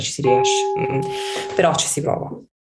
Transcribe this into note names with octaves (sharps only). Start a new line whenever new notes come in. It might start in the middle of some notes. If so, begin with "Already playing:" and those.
G4 G#5